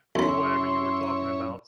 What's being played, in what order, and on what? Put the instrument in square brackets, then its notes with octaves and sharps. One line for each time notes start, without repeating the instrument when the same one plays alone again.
[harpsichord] B1 B5 [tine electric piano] F#2 [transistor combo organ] E4 C#5 [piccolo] C6